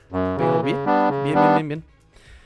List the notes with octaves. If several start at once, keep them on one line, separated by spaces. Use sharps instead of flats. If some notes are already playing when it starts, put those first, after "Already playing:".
F#2
C#3 E3
C#3
G3 B3 D4
C#3
G3 B3 D4